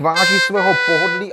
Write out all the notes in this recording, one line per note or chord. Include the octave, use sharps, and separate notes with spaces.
C5
B4